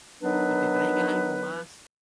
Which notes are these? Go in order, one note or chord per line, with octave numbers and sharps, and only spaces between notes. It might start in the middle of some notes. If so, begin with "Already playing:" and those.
D#3 F#3 B3 D4 D#4 B4